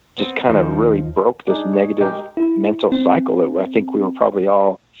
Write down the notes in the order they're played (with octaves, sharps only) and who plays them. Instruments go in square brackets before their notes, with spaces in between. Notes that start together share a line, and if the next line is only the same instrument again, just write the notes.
[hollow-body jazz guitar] B3 C4
D#2 F3 D#4
[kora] D4 D#4 G#4
C#5
G#3 G4 A#4
[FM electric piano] E4
C4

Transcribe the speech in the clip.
just kind of really broke this negative mental cycle that I think we were probably all